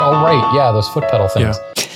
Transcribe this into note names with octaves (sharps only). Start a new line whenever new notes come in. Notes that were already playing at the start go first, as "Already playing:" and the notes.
Already playing: B5 D#6
A5 C#6
A5 C#6
A5 C#6
C#5 E5